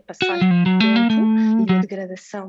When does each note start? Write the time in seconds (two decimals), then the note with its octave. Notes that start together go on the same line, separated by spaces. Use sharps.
0.22 F#4
0.32 F4
0.41 F#3
0.51 F3
0.66 F#3
0.80 A3
0.96 A#3
1.10 A3
1.69 F#3